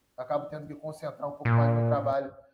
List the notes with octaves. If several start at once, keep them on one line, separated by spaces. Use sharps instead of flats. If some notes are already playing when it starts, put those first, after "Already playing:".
A#2